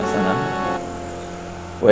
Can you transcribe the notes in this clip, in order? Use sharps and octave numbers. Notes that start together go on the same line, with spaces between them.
F#3 C#4 F#4 A4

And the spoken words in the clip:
wasallam. Wa